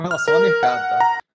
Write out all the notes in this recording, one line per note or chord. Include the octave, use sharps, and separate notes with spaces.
F6
A#4
F#5
A#5